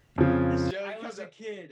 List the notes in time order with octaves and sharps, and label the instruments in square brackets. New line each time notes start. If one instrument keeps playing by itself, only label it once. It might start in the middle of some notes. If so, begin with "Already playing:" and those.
[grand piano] F2 C#3 F3